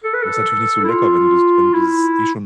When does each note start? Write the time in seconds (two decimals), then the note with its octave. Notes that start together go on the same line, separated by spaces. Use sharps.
0.04 A4
0.14 B4
0.23 A4
0.84 E4
0.89 F4
1.74 E4